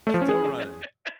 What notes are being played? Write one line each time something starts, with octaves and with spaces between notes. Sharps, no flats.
A3
F3
C#4
G#4